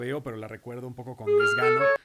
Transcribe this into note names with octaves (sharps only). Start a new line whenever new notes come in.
G#4
F6
A4
C#5